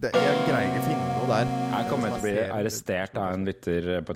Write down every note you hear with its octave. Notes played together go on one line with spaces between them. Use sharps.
C3 F#3 A#3 B4 D#5 F5 F#5 D6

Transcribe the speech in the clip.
Jeg greier ikke å finne noe der. Her eh, kommer som jeg til å bli er arrestert av en lytter på et